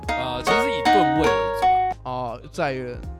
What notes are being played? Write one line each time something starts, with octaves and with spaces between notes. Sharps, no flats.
D#4 F5
A#4 C#5 D#5 F#5
D#4 F#5 A#5
A#4 C#5
F#4